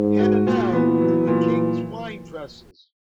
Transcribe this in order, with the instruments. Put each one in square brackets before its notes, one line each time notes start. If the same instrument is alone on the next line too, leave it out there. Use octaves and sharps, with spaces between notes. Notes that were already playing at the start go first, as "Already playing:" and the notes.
Already playing: [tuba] G#2
[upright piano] F#4
A#2
[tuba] E3 [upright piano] B3
[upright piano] F#3
A#2